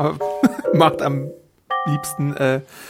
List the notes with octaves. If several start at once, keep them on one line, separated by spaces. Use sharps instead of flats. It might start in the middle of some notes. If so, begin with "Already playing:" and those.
G#4 D5 F#5 A#5
D#4 F4 G#4 B4 C5 D5
C5 F#5 G5 D6 A#6 G7